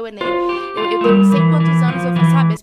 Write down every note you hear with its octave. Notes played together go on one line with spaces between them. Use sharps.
F4 C5
G4
F4
A3
G3 A#4
E3
E3
F3
E3